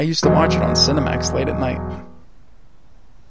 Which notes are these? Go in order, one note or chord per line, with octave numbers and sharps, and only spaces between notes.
E1 F#3 D#5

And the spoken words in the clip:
used to watch it on Cinemax late at night.